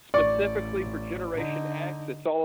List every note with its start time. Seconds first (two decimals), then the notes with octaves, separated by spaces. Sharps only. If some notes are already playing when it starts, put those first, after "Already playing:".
0.14 A1 D5 C#6 D6
1.36 D3 D#4